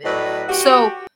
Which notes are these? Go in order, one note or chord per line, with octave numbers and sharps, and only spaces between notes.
A2 F#3 B4 D5 D#5
F#4 G4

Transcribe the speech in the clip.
it. So